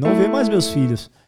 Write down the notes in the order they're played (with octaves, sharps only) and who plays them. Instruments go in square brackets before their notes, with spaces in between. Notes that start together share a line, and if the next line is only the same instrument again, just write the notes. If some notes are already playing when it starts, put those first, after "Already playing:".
[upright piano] A3 E4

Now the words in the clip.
não ver mais meus filhos.